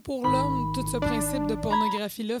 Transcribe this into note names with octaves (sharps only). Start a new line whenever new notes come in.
G#1 D#3 B5
D4
A#5 B5 G#6